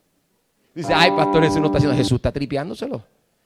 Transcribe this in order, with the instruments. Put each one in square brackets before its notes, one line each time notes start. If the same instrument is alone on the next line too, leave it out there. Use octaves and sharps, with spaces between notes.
[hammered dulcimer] G2 G3